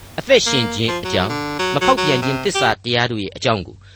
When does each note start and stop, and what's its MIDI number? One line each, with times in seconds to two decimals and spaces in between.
0.46 0.76 58
0.88 0.99 53
1.05 1.26 54
1.30 1.56 50
1.59 1.75 54
1.81 1.92 54
1.98 2.19 54
2.22 2.44 48
2.55 2.68 67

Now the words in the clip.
အသက်ရှင်ခြင်းအကြောင်းမဖောက်ပြန်ခြင်းသစ္စာတရားတို့ရဲ့အကြောင်းကို